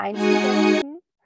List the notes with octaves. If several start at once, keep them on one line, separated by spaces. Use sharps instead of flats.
G#3 D#4 F#4 G#5 D#6 C#7